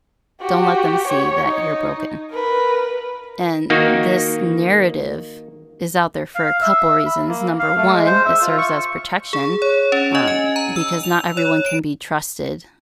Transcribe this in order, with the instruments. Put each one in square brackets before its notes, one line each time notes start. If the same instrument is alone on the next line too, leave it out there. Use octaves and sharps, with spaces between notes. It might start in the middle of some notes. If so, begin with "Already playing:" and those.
[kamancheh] F#4 G4
C#5
D#4
A#4 B4
[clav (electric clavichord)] D#3 A#3 D#4 F#4
[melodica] F5
E5
B5
A#3
F5
A3
G#3
C5
E5
F4
C#6
[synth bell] G#4
C#5
C#4
D#5
G#5
A#5
E6
F7
C#5
D7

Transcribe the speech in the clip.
Don't let them see that you're broken. And this narrative is out there for a couple reasons. Number one, it serves as protection um, because not everyone can be trusted